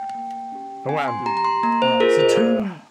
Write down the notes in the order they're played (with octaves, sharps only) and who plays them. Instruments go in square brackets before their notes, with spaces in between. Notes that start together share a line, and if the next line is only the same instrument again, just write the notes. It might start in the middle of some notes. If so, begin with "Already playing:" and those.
Already playing: [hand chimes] G5
A#3
C#4 G4
C4 G#5
C6
G4 A#5
A#5
C6
A#3 A#5
C5
F4 G#4 A#4
C5
A#3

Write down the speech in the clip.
A one. All right. So two